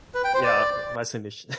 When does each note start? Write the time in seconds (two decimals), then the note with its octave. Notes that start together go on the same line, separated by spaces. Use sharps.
0.15 B4
0.24 G5
0.34 C5
0.44 D5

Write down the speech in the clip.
ja, weiß ich nicht.